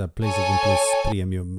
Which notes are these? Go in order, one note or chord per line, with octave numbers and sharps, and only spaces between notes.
A4 C#5 G#5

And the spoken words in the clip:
här Playstation Plus Premium